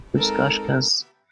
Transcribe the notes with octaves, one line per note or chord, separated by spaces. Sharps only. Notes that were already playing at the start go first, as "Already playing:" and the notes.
G#3 C4 D#4 A4 A#4